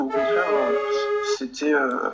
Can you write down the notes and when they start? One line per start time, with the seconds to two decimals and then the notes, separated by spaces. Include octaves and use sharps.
0.10 A4
0.14 G#4 E5
0.33 D#5
0.53 D5
0.72 C#5